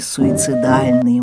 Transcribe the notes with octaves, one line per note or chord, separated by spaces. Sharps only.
G1 F#2 D#3 G3 D#5
D5
D#5
D#5
G1 F#2 D#3 G3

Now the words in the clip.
суицидальные